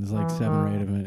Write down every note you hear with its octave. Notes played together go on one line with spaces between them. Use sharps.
E3
D#3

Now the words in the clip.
There's like seven or eight of them.